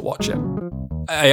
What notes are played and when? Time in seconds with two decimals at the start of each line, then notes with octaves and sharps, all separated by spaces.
0.20 F#1 F#3 G#3
0.33 A1 D3 D#3 B3
0.44 A#1 C#3 F#3
0.57 F3 G#3
0.72 C2
0.91 D#2